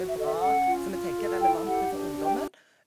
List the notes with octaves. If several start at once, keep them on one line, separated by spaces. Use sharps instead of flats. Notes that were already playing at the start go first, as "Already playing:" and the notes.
Already playing: F#4
E5
A4 D#5
E5
C#4 F#5
F4
F4
A4
E4 G5
G4 F#5
D4
G4
G5